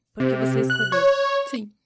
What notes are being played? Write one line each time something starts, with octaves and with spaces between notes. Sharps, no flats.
C3
F#6
C#5